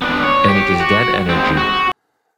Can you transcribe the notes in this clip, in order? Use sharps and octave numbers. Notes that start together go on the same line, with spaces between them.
B3 D4
C#5
G4
F#4
G#3 C4
F#4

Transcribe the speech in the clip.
And it is that energy,